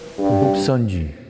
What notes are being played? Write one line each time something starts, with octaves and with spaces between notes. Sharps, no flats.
G2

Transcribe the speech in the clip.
Bóg sądzi